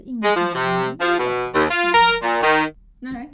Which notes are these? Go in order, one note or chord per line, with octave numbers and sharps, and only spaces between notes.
G#3
F3
C3
F3
B2
D#2
F4
A#4
A#2
D#3